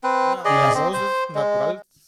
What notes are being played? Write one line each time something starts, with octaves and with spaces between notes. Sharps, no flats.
C4 B4
G#4 D5 D#5
C4
C5
G#3